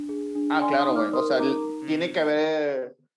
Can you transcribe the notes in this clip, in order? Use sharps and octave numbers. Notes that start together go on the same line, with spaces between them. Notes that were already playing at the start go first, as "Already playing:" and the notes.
Already playing: D4
G#4
D4
D5 G#5 C6
C6 D#6
D#4
D6 F6
A#4 C6 D#6
D#4 A#5 D6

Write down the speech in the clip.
Ah, claro, güey. O sea, tiene que mm. haber